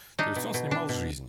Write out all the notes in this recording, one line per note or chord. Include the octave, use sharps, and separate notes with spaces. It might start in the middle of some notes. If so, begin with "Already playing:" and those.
D4 D#4
B2
B2
D4
B2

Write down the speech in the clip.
То есть, он снимал жизнь.